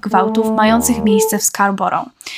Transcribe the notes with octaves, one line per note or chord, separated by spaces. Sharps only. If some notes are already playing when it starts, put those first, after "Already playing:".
A3
D#2
A4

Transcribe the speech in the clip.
gwałtów mających miejsce w Scarborough.